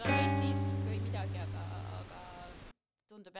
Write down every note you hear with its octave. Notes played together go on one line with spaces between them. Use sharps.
G2 C#4